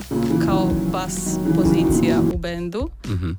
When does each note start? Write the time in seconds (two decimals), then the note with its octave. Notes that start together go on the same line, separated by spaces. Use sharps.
0.11 A#2 C#3
0.30 C#3 E3
0.49 D#3 F#3
1.26 D#3 F#3
1.45 C#3 E3
1.58 D#3
1.64 C#3 E3
1.77 B2 D#3
1.90 A#2 C#3
2.03 F#2 A#2
2.14 E3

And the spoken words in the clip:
kao bas pozicija u bendu, Mhm.